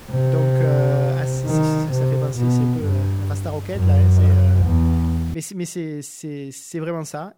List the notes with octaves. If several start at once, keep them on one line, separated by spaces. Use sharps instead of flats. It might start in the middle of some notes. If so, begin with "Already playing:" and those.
C3
D#3
C3
B2
G2
F#2
E2